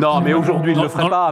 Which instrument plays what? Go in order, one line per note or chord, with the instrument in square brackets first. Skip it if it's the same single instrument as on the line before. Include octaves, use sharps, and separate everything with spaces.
[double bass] E3 F3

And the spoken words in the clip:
Non, mais aujourd'hui, il ne le ferait pas.